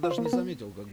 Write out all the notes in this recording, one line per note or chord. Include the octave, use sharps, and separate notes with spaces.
F4
C5
A#3
A#4
B3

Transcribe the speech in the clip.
даже не заметил, как